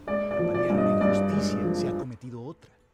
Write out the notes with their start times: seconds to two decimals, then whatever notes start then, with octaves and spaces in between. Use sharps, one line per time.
0.07 G#3 D5
0.31 D5
0.39 F3
0.54 D5
0.70 G2
0.78 D#5
1.01 G2 D5
1.32 G#3
1.64 F3